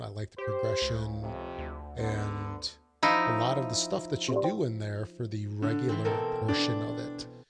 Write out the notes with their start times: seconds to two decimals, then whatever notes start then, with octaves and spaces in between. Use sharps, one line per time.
0.38 G4 C5
0.82 C#2
1.20 F2 C3
1.58 D2
1.99 D3 B3
3.03 F3 D#4 E4
5.62 D3
5.89 E3 C4
6.05 B2 C4 A4 A#4
6.49 D4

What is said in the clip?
I like the progression and a lot of the stuff that you do in there for the regular portion of it,